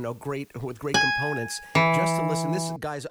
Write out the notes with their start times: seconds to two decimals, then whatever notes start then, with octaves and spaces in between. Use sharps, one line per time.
0.94 G#5
1.75 E3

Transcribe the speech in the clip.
know great with great components. Just to listen, this guys,